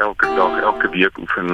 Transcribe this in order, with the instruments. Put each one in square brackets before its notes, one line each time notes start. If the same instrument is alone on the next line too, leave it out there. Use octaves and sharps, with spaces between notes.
[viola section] A#3 E4 F4 [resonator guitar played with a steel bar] G4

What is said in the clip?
elke dag, elke week oefen.